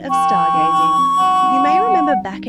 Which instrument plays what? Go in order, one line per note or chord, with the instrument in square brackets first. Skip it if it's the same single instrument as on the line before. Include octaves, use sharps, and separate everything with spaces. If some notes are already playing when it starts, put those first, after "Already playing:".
[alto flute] G5 [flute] C#6
[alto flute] F#5